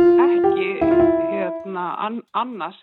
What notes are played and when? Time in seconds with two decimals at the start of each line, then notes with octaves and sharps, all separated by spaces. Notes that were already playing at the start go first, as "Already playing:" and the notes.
Already playing: F4
0.44 G4
0.81 E4
0.91 F4
1.00 E4